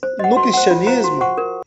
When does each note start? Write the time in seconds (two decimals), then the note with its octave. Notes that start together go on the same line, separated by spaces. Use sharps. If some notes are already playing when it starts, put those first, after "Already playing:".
0.03 C5
0.19 D#5 F#5
0.37 F#4
0.53 C5 F#5
0.71 F4
0.87 C5 F5 A#5
1.04 F#4
1.21 C5 F#5 C#6
1.38 A#4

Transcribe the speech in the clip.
no cristianismo,